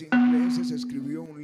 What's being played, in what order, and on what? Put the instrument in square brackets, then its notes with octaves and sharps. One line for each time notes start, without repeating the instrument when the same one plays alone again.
[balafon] B3